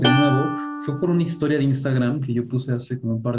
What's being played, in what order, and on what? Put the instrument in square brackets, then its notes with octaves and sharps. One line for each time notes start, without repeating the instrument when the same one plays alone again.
[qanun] D4 G5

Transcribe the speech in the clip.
de nuevo fue por una historia de Instagram que yo puse hace como un par